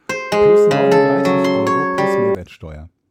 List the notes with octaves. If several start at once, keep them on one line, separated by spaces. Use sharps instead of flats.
C5
G#3
C#3
A4
F#3
C6
C#5
G3